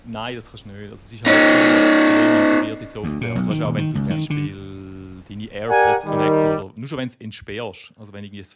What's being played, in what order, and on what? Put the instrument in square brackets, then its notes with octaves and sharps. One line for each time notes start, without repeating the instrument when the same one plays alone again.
[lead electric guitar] C#4 D#4
[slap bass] D2
A#2
B1
D#3
D#1
D#3
C#2
D#3
D3
[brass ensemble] G4 A#4 D5 F#5 G#5
D#3 G3